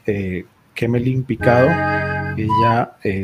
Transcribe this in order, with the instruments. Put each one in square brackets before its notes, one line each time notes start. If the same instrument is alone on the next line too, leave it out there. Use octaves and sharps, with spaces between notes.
[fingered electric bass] F#2 C#3 [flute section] D#4 G#4 G6
[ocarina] B5